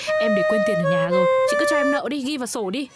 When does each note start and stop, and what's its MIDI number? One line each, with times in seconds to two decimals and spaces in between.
0.08 0.80 75
0.84 1.04 73
1.11 1.45 72
1.48 1.97 74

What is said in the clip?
Em để quên tiền ở nhà rồi. Chị cứ cho em nợ đi ghi vào sổ đi.